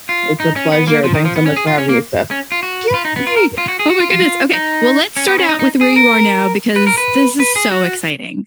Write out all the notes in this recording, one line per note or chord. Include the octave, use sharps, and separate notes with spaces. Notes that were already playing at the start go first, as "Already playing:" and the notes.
F4
D#4
C#4
B3
A#3
F3
D#3
F3
B3
C#4
G#4
F4
C#4
A#3
C#4
F4
F#4
F4
D#4
B3
F4
A#4
F4
F#4
G#4
F#4
F4
F4
D#4
C#4
B3
C#4
D#4
D#4
G#4
A#4
B4
A#4
B4
B4
G#4
F#4